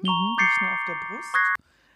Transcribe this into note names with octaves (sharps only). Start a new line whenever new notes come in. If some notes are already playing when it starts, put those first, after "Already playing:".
A#5 C#6 F7 G7
D6 G6 A6 C7 C#7
C#6 D#6 F#6 G#6 A#6 C7